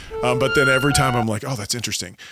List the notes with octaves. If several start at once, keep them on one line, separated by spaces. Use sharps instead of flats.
A4
F6
F#5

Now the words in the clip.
Um, but then every time I'm like, oh, that's interesting.